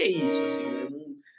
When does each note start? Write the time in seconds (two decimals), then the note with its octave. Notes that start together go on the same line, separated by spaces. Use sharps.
0.16 C#4 D#4 A#4